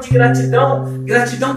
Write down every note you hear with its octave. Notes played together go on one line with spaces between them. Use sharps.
C3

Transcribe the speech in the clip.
de gratidão, gratidão